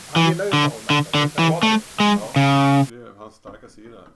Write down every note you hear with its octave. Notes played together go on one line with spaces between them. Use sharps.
E3
D3
D3
D3
E3
A3
G#3
C#3